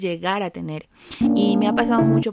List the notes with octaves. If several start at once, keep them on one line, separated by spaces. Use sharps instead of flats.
A#3 C#4 D4
C#3 E4